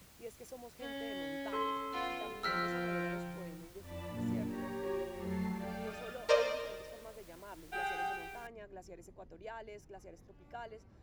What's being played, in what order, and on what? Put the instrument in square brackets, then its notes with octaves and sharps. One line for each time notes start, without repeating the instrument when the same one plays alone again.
[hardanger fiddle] C#4
[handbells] A4 C6
[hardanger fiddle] B3 F4
[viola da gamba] F3 [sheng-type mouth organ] F4 G5 A#5 [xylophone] E6 F6 B6
[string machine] F2 D5 A5 B5 A6
F#2 A#2 A#3 D4
G4 C#5 A#5
F2 F#3 A3 A5 C7
A4 D5 F5 G5 D6 G6
D#5 D#6 F6 A6
[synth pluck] A#4 C5 D5 D#5
[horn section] G4 G#4 F#5 G5